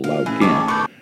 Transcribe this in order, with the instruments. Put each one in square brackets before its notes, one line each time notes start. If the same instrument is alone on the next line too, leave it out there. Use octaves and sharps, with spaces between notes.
[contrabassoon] A#2 [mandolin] F5
[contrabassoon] A1 [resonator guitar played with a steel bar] E3 [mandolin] G#4
[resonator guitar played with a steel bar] D#3 G#4 [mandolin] A4 C#5 A5 [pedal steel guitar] D6
[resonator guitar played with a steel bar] B2 [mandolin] A4 B4 [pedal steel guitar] C#6 D6 G6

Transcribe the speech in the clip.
loud camp